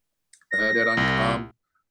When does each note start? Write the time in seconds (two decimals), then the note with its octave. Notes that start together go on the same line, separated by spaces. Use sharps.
0.51 A#6
0.97 C2